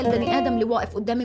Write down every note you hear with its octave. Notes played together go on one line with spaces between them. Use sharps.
A#3
E3
G3
C#4
F4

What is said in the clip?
البني آدم اللي واقف قدامي